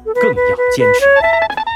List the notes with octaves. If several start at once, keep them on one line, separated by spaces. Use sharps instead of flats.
A4
B4
B4
B4
B4
C#5
E5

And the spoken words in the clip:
更要坚持。